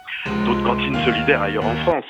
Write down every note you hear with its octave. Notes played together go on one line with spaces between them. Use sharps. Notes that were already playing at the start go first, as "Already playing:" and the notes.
Already playing: F#5
C#2 C3 F3 G#3
D#2 D#3 A#3 F5
D#2 D#3 A#3 F#5